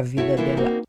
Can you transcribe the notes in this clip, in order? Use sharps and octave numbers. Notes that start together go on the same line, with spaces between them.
A3 E4 F#4 B4 C#5
D3 E3 A#3 E4 F4
A#3 C4 D#4 F#4